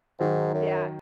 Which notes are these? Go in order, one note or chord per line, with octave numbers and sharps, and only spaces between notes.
G#2 D#3 F#3
F#2